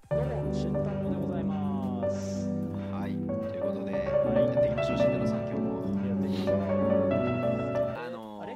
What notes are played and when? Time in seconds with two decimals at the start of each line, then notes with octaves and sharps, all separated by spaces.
0.11 D2 D5
0.42 D3 G3 B3
0.75 G2 D5
1.07 D3 F#3 C#4
1.38 G2
1.70 F#3 B3
2.03 G2 D5
2.34 E3 G3 B3
2.66 G2
2.97 E3 B3
3.29 A2 C#5
3.61 G3 C#4 D5
3.93 C#2 D5
4.06 C#5
4.14 D5
4.24 B2 A3 C#4
4.36 D5
4.56 C#2 D5
4.78 E5
4.89 B2 F#3 A3 C#4
5.00 D5
5.20 A2
5.52 F#3 A3 C#4
5.84 G2
6.16 F#3 C#4
6.47 G2 D5
6.69 C#5
6.79 F#3 A3 C#4
6.90 D5
7.11 B2 E5
7.27 E5
7.43 A3 C#4 D5
7.59 E5
7.75 D5